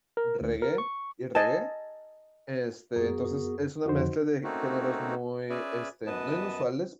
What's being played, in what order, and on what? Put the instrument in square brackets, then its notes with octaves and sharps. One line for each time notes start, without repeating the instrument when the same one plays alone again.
[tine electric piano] A#4
D2
A#4
C#6
[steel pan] D#5 G#5 A5
[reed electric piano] F#2 A#4 [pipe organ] B3 F#4 G#4
[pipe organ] F2 D3 F3 [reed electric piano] D#4 F#4 C5
[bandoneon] A3 A#3 C4 C#4 D#4 F#4
C#4 G#4 B4 D5 E5
F#2 B3 B4 D#5 A5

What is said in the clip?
reggae y reggae. Este, entonces es una mezcla de géneros muy, este, no inusuales,